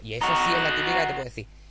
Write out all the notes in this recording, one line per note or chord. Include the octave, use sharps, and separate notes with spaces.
D#4 F#4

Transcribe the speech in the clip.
Y esa sí es la típica que te puedo decir.